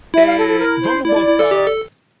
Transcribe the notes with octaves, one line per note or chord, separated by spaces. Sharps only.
E4 E5
F5
A4
A4
A#4
C5
E4 D5
E4
E4
A4
G4
A4